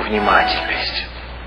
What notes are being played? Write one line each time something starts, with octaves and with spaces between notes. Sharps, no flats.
E4 F#5